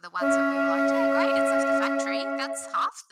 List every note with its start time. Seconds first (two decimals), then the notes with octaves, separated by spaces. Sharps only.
0.21 C#4 E5